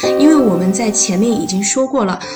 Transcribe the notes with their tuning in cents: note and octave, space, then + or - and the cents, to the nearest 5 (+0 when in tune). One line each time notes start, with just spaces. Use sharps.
C4 +0 F#4 +45 D#5 -30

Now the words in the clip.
因为我们在前面已经说过了，